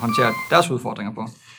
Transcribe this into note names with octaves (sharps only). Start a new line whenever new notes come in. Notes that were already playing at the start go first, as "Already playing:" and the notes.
D6
C6